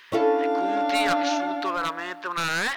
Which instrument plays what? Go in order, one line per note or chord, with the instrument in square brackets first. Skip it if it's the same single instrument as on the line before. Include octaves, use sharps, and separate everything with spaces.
[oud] C#4 E4 A4 [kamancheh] D4 F5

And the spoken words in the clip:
E Kunti ha vissuto veramente una...